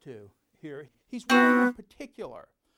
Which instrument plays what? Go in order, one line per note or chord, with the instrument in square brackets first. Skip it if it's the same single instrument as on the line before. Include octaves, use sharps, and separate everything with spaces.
[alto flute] B3 [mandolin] C4 F#4